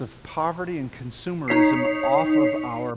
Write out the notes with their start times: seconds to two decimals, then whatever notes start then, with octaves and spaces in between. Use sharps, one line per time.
1.48 D#4 C#5 B6 C7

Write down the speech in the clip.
of poverty and consumerism off of our